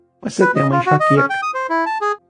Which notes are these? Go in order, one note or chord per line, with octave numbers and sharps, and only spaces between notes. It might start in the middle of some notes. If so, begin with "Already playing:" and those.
B4
D#5
F4
F#4
D#5
C#4
G5
D#6
C5
E4
A5
G#4